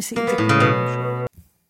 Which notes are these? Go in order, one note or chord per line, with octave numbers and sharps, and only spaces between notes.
A#3
B3
A2
C#3
B2